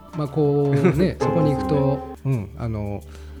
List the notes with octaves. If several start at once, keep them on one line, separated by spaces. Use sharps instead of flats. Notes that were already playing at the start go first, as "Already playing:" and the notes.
C4 G#4 A4 C5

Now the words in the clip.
まあこうね ね。そこに行くと、うん、あの